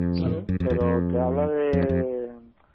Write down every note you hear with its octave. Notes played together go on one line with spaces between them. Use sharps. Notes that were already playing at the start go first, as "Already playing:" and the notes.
Already playing: F2
F#2
F2
E2
F2
F2
F2